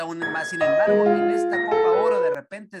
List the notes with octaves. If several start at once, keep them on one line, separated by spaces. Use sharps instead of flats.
G#6
D#5
G#3
F4
A#6
A4
B4